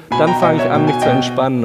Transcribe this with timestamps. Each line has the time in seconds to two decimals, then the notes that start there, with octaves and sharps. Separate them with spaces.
0.11 B2 G#5 B5
0.27 G5 A#5
0.42 B2 D#5 G5
0.58 C#5 E5
0.74 B2 G5
0.87 G#5
1.02 B2 D#5 G5